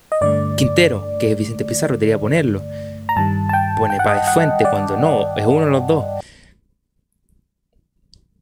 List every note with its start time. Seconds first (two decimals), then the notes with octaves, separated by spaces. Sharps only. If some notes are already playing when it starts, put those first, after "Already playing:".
0.12 D#5
0.21 G2 D3 A3 D5
3.09 A#5
3.16 G2 D#3 G3 A5
3.49 A5
3.53 G5
3.90 G5
3.99 F#5
4.09 D#5
4.17 F#5
4.27 F#5
4.65 D5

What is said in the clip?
Quintero, que es Vicente Pizarro, debería ponerlo. Pone Páez Fuente cuando no, es uno de los dos.